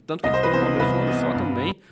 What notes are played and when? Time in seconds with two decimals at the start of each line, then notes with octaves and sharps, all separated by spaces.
0.23 C2 D#5
0.34 C5
0.43 B4
0.52 C3 E3 B3 C5
0.79 C2 B4
1.07 C3 E3 B3
1.35 G2